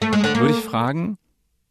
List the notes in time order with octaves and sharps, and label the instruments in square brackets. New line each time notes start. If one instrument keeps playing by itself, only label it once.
[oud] A3
G#3
D3
A#3